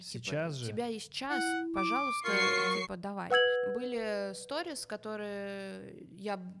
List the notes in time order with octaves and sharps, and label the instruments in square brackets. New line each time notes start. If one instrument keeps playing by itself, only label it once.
[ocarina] E4 [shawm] F#5
[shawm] D6
[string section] F#3 C#6 C7 [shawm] F4 [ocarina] A#4
[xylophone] B4 F#5 E6 G#6 F#7